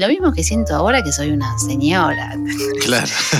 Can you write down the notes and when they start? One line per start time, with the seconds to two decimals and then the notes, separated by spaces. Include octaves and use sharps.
0.20 D#2
0.50 D5
0.73 F5
0.89 F6
1.25 A2
1.41 C6
1.61 D4
1.97 A#5
2.11 A#6
2.34 D4
2.59 G#4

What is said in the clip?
lo mismo que siento ahora que soy una señora, Claro.